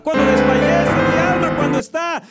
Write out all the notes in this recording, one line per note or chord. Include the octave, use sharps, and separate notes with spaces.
D2 D3 G#3 C4 C5
B4
D5
G#1 G#2 E3 B3 B4
C5
B4
D3 F3 B3 D4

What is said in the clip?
cuando desfallece, mi alma cuando está